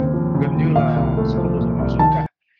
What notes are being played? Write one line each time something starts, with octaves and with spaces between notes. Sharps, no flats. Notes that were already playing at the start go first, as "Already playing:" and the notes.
Already playing: D#2 C#3 C4
F3
C#3
D#2
A#2 F5
C2
A3
F3
A#2
C2
D#3 A5